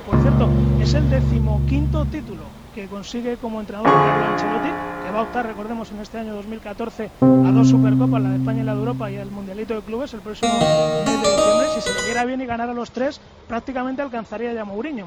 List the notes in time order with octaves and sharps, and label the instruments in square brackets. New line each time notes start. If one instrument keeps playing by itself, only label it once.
[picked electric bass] C#2 A#2
[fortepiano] A#1 F2 D3 G#4 C#6
[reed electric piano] C3 C4
[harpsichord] A#3
D#3
C#4
D5
D#4
B4
B5